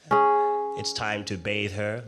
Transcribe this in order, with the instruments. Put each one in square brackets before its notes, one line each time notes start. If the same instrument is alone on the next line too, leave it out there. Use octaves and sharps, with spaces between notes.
[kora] C#4 G#4